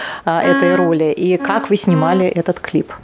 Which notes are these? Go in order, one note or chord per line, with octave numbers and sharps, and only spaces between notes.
C#4
C#4
C4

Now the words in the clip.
а, этой роли, и как вы снимали этот клип?